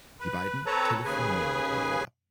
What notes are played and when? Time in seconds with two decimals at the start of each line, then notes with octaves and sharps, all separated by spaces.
0.20 B4
0.66 C4 A4 B4 C#5 A5 A#5
1.05 D#2 C#3 G#4 B4 G#5